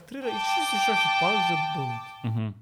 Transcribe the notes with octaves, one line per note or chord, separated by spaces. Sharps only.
G5 A5 D6